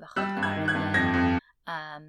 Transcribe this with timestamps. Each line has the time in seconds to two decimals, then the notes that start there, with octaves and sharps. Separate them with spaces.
0.16 G3 E6 F#6
0.37 G2
0.42 F#6 G#6
0.56 D#3
0.68 F#6 G#6
0.75 G2
0.94 F2 G#6 A#6
1.13 F2